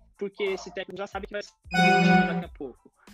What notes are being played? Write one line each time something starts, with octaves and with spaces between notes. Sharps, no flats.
F3 G3 F#5 D#7